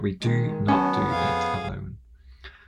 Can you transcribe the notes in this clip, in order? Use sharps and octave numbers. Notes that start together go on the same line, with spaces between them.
D#3 G#3
F#3 B3 C#4 A5
F2 G#4 F5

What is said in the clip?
we do not do it alone.